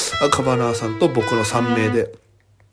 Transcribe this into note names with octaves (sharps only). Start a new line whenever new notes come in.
E5
A#4
E4
B4
B3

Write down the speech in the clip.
赤羽さんと僕の3名で、